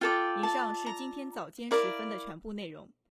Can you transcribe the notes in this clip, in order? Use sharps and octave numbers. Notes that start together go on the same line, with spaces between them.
F4 A4 D5 G5
A5
A#5
E4 A#4 D5 F5